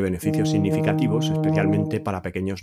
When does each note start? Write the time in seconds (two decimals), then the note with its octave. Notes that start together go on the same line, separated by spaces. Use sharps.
0.24 D#3
0.69 D#3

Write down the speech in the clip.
beneficios significativos, especialmente para pequeños